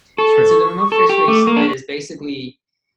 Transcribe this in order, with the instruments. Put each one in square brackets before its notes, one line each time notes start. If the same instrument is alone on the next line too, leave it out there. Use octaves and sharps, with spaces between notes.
[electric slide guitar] A4 [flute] C#6
[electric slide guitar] A4
G4
[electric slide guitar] A3 [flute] D6
[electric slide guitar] A#3 [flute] C#6
[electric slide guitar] D4